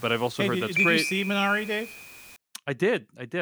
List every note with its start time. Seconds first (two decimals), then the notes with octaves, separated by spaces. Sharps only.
0.77 D7 D#7